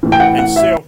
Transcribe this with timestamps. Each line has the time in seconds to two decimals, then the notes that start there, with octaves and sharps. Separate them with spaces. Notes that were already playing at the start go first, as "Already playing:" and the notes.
0.03 A2 E3
0.12 G5
0.20 F#5
0.38 F#5
0.56 E5